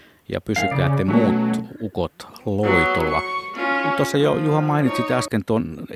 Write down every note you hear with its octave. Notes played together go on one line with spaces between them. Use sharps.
F#2 F5
C#3 D5
B2 F#3 A3 C#4
F#3 B3
C#6
C#4 F4
F3
D#4 C#5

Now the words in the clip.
ja pysykää te muut ukot loitolla. Tuossa jo Juha mainitsit äsken, tuon,